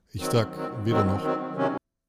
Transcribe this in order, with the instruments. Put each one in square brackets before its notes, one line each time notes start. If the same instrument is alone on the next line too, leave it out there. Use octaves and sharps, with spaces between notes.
[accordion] D#3 F#3 C4
D#3 F#3 C4
D#3 F#3 C4
D#3 F#3 C4
C3 D#3 F#3 C#4